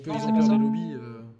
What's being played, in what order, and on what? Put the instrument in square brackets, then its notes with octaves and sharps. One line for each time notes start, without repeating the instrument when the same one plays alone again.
[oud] A3